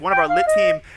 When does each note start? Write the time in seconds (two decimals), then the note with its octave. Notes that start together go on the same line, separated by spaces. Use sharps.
0.11 G5
0.29 F5
0.47 D#5